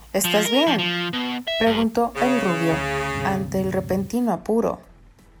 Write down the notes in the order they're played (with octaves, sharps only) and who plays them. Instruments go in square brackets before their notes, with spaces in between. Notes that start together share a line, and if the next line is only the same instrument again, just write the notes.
[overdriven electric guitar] F3
A#4
F3
F3
B2
E5
G2
[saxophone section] C#3
[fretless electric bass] D2
D2 G2 C3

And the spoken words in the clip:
¿Estás bien? preguntó el rubio ante el repentino apuro.